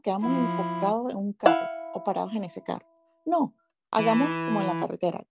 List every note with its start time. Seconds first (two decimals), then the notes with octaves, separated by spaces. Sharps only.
0.22 F3 E4
1.46 E4 F5 F#5
3.99 E3